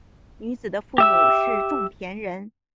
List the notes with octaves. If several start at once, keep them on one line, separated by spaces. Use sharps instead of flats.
G4 E5 E6